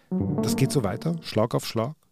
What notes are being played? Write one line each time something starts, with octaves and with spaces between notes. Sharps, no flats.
F#3
G2
D3
A3
A#3